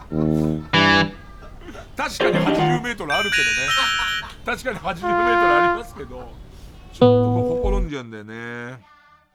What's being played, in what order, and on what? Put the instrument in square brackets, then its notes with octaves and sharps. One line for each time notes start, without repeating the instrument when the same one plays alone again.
[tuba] D#2
[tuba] G2 [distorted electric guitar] E3
[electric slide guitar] F4 G4 G#4 C5 D5
E3 G3 C4 C5 C#5
D4 D#4 F4 G4 D#5
D#3 F4 F#5
[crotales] G6 D7 F#7
F#6 G#6 A#6 D7 D#7 F7
E6 A#6 G7
G7
[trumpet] F4
[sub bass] A2 [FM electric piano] B3
[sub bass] F1